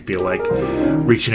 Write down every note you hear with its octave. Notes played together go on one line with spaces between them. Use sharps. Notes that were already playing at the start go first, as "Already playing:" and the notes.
G4
G#4
A#4
C2 C5
G4
A#2
D#4
C#4
D#3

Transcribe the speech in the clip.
feel like reaching